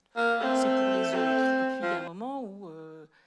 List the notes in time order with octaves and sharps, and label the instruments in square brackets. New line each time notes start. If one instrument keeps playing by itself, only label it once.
[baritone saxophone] A#3
[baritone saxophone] A3 [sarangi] C4
[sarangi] C4
[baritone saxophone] F3